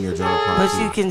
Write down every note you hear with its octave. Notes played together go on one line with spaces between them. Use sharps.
G#4 A4 C#5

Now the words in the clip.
your journal prompt. But too. you can